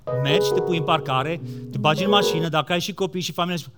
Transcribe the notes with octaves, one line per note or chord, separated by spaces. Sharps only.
C#3 B4 D#5
G#4 B4
C#3
F#4 A#4
C#3
C#3
B2
G#3
C#5
A#3 G#4 B4
F#4 A#4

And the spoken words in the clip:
Mergi, te pui în parcare, te bagi în mașină, dacă ai și copii și familie,